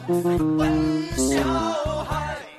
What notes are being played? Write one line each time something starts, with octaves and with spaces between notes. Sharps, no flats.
F3
F3
D#3
C3
C#3
C3
A2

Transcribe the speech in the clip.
笨小孩